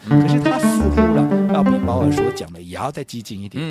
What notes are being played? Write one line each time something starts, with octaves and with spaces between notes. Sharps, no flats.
D3
D3
D#4
A3
D2
A3
D3
G3
G3
C4
F#2
D3
G4